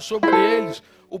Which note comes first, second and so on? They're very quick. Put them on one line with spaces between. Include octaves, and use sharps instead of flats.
E4 C5 A4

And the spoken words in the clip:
sobre eles, o